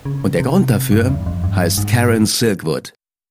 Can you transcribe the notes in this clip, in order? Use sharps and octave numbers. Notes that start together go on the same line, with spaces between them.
C#3
C3
G2
E2
F2
G2
G#2